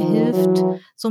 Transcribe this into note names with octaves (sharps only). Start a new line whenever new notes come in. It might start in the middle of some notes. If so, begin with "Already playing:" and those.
Already playing: D#3 F3
E3 F#3